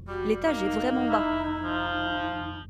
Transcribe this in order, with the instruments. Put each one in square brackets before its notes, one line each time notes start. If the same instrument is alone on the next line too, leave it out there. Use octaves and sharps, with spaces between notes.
[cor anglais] G3 [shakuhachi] F#4
[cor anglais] A#3 [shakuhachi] D#4
[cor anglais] E4
F3